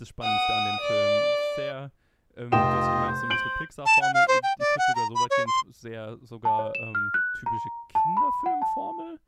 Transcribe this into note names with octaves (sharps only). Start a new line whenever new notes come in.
F#5 D#6
D5
F1 F4 D#5 G5 E7
C5
G6 D7 F#7
A5
F#5
F5
C5
G5
D5
F#5
A#5
B5
C#5
C6
A5
C#5
E7
F6
F#6
A#5
A5
B5
F#5
A5